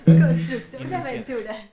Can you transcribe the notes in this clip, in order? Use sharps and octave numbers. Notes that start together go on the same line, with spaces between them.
E3